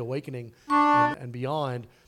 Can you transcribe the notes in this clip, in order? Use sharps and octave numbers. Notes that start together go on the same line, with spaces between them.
D4 C#6